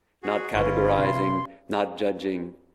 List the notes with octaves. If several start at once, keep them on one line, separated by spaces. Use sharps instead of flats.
F#4 G#4
G1 D3 C#4 E4 F4 B4 C#6
C3 C6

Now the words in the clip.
not categorizing, not judging,